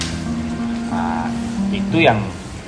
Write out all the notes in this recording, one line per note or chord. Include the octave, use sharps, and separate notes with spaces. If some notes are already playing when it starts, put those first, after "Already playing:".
Already playing: E2
A#3
A#3
A#3
A#3
G3
B2